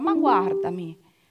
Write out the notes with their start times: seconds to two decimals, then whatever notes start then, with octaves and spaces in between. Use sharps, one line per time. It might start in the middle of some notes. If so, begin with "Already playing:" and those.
0.05 E4
0.15 D4
0.26 G4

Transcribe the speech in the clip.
ma guardami.